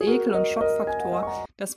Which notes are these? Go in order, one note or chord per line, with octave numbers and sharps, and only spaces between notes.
G#4
F#4 A#4
A#4 D#5
A#4 D#5
G#5
F#5
D#5 G#5
C#6
F#5 A#5